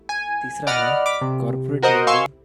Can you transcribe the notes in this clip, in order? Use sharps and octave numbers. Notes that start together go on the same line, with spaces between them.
G#5
D5 D#5 F#5 B5 F6
B5 D6
C3
F#4 A#4 C5 D#5 F#5
F5 G#5 C6 C#6 E6